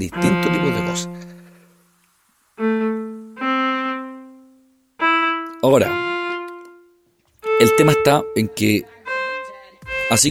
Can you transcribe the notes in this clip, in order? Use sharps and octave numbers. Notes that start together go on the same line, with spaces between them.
F3
A3
C4
E4
F4
A4
C5
C5